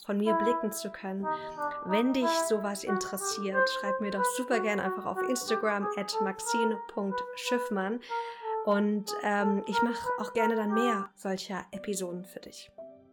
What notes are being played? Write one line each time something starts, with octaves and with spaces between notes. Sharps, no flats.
E4
D#4
D4
D#4
E4
F#4
G4
C5
C5
B4
F#4
F#4
F#4
G4
G#4
A4
A#4
B4
B4
A#4
A4
G#4
A4
A#4
B4
A#4
G4